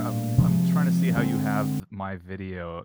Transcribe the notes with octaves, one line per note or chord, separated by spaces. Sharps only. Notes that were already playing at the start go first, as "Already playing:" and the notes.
Already playing: A#2 G3 A#3 D4
C3 F3 G#3
D3 G#3 C4